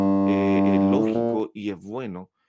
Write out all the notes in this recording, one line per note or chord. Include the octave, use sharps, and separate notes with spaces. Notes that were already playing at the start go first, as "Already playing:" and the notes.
Already playing: G2
A2
A#2